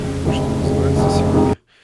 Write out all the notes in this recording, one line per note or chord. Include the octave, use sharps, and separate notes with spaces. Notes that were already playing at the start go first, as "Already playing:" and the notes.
Already playing: F1 F2 C#3
F1 F2 C#3
F1 F2 C#3
F1 F2 C#3
C3 F3 G#3 D#4